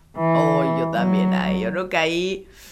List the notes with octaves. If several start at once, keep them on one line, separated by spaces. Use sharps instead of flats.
E3
F#3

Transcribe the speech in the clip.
Oh, yo también, ay, yo creo que ahí